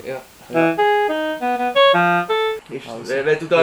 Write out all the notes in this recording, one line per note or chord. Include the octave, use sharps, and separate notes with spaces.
E3
G#4
D#4
B3
B3
C#5
F3
A4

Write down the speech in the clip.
Ja. Ja. Ist, Also, wenn, du da...